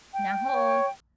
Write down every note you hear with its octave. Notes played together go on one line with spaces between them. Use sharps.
G5
C#5